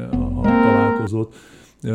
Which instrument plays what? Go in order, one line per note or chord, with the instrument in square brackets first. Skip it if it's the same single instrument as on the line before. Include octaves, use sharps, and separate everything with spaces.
[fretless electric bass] F1 B3
[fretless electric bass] G#3 A#3 [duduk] C4 [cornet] A#4